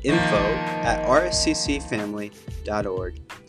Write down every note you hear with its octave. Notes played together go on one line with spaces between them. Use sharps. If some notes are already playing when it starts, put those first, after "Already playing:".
D#3 F3 A#3